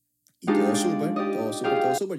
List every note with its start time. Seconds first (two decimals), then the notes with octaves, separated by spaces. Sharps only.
0.47 G#3 D4 D#4 F4 G4 G#4
0.74 D5
1.16 G4 D5 D#5
1.64 F4 G4 G#4 F5 G5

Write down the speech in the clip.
Y todo súper, todo súper, todo súper.